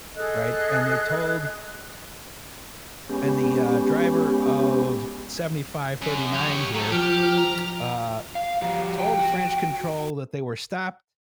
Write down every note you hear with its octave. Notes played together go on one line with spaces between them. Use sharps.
G#4 A4 D#5 F#6
G#3 B3 C#4 G4
F#2
G4 C#5
F#3 A4
F3 G4 F6
A#5
F5
F3 F#4 G4
G5
F#4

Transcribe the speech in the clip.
Right. And they told and the uh, driver of 7539 here uh, told French Control that they were stopped